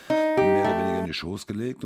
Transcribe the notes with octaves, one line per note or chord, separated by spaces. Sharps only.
D#4
G4
A3